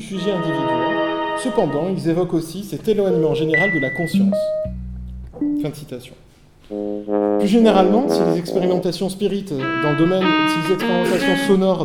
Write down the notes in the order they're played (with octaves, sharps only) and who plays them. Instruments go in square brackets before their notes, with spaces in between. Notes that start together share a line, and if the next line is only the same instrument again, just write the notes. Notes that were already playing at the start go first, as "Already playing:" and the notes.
[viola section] E3 G#4 D#5 A#5
[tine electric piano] A#4
B6
G3
D#5
B1
D4
[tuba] G#2
G#2
G#2
E2
A1
[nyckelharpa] E4
D#4
A#3
C#4